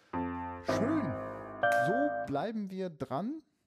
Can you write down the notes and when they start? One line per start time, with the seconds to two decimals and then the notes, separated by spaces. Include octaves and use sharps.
0.13 F2
0.68 G#1 E3
1.63 D5 F5 G6